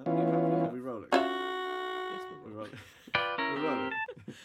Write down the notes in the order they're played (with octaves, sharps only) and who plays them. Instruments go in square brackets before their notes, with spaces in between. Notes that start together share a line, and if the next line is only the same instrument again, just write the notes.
[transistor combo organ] E3 B3 C#4 F4
[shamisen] C#4 F4 E5 [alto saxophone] F#4
[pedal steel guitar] F4 B4 D5 G5
C#4 E4 A#4
C4 G4 A#4
A5